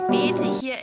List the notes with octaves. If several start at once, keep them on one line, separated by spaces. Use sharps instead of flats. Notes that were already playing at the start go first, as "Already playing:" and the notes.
Already playing: F#4
G3 A#3 D4
A#2
G3 A#3 D4